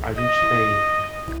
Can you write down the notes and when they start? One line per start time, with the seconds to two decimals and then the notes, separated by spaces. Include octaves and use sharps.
0.17 D#5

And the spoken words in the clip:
a gente tem